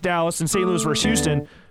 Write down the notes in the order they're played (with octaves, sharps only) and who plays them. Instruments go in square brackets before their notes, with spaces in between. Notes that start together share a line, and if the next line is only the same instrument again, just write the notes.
[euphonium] A3 [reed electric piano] D6 D#6
[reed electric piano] D#2 B3 A6 [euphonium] D3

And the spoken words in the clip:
Dallas, and St. Louis versus Houston.